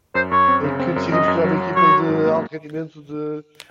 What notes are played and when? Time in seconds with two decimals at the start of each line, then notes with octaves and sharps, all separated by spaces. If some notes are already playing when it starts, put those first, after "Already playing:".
0.15 F#2 C5
0.31 F#2 C#5
0.48 C4
0.64 C#3
0.80 C4
0.96 F#2
1.12 F#2 D#5
1.28 F#2
1.44 F#3
1.60 F#3
1.76 F#3 C#5
1.93 F#3
2.09 G#2
2.25 A#3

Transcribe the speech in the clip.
em que decidimos criar uma equipa de alto rendimento de